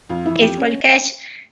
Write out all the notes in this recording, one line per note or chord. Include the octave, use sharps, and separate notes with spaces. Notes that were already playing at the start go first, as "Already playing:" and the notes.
F2 F4
E3 E4
F2 G4
C#4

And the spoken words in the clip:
esse podcast,